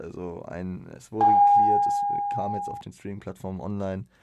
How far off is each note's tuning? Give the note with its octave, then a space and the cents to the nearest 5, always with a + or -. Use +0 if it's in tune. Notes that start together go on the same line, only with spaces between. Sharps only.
G#5 -35